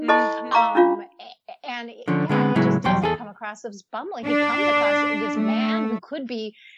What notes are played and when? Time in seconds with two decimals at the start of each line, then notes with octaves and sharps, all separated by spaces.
0.08 E4 A4 C5 D#5 A5 C#6
0.52 F5 A#5 C#6 D6
0.75 C#4 D4 F4 F5
2.08 D3 F3 C#4
2.29 D3 G#3 B3 C4
2.56 A2 C#3 F#3 G#3 B3 E4
2.84 B1 E2 F#3 G3 C5 G5
3.02 E2 G#4 A4
4.25 D4
5.35 A3